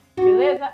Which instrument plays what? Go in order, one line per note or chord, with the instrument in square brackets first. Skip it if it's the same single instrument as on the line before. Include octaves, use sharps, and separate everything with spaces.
[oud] F#4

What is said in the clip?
Beleza?